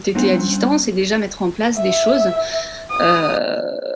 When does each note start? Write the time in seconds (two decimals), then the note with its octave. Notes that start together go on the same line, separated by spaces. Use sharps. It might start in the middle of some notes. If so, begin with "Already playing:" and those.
0.15 G3 B3 C#4 D4
1.76 E5
2.91 D#6